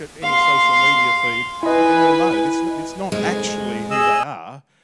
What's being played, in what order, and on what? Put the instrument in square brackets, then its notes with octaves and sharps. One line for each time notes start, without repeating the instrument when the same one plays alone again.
[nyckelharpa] F5 C6
[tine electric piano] E4 D#5 [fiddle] B4 G#5
[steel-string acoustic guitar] F2 G#3
[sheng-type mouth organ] G#4 D#5 E6